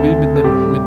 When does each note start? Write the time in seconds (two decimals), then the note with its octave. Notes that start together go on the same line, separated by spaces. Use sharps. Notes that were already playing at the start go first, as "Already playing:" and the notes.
Already playing: D2 D3 C4 A4
0.36 A4
0.44 A2 G3 C4 G4